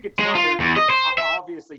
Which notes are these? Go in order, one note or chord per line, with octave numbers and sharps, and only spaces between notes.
G#3
F4
E2
D#5
C5
E5